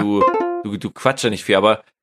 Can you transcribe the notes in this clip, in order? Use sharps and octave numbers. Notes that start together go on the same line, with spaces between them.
C5
F4
A4
F4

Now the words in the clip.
du, du, du quatsch ja nicht viel, aber